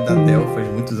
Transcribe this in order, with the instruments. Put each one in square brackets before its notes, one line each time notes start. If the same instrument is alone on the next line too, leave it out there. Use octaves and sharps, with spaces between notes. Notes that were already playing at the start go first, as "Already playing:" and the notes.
Already playing: [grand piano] C5 D#5
[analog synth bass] F3
[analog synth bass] D#3 [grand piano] G4
[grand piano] F4
G4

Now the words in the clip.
da Dell, faz muitos